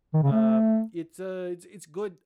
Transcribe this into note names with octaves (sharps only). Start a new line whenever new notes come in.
D#3
C#3
A3